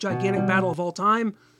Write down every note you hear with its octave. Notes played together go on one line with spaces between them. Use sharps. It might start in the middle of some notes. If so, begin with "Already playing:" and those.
B2
G3